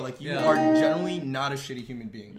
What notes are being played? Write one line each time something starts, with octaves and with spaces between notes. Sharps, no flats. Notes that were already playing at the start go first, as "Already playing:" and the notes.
D#4
G4
D#4